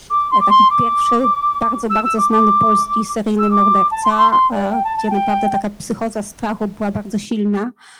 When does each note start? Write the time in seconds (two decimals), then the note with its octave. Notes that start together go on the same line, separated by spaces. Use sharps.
0.10 D6
0.31 C6
0.39 D6
0.49 C6
0.70 D6
1.89 E6
2.04 E6
2.17 D6
2.30 D6
3.38 E6
3.50 D6
3.90 A5
4.04 C6
4.10 D6
4.17 C6
4.30 C6
4.50 D5
4.70 G5
4.83 A5
4.96 A5
5.10 G5
5.49 G5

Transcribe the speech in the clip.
e, taki pierwszy bardzo, bardzo znany polski seryjny morderca, gdzie naprawdę taka psychoza strachu była bardzo silna.